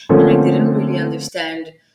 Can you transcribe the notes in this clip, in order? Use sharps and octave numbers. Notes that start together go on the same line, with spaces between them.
D3 F3 A3 A#3 C4 C#4